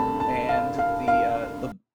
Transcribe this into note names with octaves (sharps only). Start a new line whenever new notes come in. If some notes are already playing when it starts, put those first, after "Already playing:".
Already playing: G2 D3 A3 C4 A5 B5
A5
F5
F5
F5